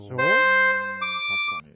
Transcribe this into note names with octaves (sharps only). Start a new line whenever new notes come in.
C5
D6